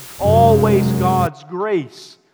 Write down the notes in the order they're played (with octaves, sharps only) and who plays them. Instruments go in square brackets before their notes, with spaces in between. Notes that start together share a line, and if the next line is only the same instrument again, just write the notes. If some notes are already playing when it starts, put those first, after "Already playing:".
[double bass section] F1 F#2 G#3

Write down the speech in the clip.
always God's grace